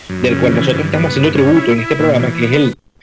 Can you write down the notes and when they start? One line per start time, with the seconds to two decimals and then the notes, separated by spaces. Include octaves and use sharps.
0.09 F#2
0.30 C#3
0.52 E3
0.73 G2
0.93 B3
1.15 G2
1.36 C#4
1.57 E4
1.78 E4
1.99 A#2
2.20 E3
2.41 B3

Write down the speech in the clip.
del cual nosotros estamos haciendo tributo en este programa, que es el,